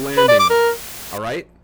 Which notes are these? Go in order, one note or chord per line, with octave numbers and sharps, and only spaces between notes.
B4
D5
D6
A#4